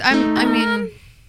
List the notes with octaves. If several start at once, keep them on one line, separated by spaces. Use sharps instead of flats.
A3 D#4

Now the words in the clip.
I'm. I mean, Um,